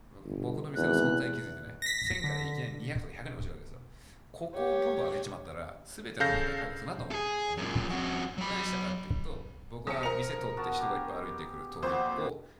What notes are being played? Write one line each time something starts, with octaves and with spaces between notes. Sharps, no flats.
G1
G#1 E2 F#6
A#6 B6
D3
G4 C#5
C#3 A4 F5 G6 A#6
G#4 A4
F#2 A#2
F2 F#4
F#3 B5
E2 F3 C#7
A#4 F7
B3 F#4 A5
G4 G#5
F2 A#2 F#4 C5 D6